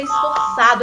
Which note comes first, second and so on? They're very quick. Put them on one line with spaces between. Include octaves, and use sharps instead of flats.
E6 D#6 A5 C#6 C6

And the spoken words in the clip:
é esforçado.